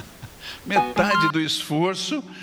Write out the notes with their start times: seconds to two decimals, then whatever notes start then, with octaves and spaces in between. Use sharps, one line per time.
0.76 B3 F#4 G#5
0.96 G#3
1.11 C6 F6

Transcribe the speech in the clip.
Metade do esforço